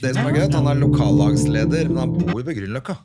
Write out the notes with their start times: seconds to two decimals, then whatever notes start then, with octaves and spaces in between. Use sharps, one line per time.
0.03 C3
0.30 D2
0.57 C3
0.83 D2
1.10 D2
1.37 D2
1.63 E3
1.90 E3
2.16 F3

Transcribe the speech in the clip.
det som er Ja, gøy, han er lokallagsleder, men han bor jo på Grünerløkka.